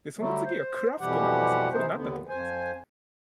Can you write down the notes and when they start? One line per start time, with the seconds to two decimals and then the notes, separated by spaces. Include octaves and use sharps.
0.18 D3 F#3 G3 A3
0.45 C5
1.00 F2 B2 E3 G3 G4 F#5
1.72 C3 E3 D#4 C5
1.95 D#2 D3 B3
2.29 F2 C5 G#5